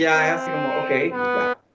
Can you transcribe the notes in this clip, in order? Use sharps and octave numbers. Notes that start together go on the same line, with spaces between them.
C4
B3